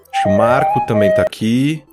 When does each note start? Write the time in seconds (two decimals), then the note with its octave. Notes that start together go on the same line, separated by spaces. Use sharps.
0.14 G5
0.25 D#5
0.37 D5
0.48 D#5
0.60 G5
0.71 G#5
0.94 D#5